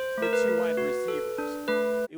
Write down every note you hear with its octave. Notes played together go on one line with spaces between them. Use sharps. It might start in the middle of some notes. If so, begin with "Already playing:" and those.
Already playing: C5
A3 A#4
B4
A3
F#4
A4
D4
A3 B4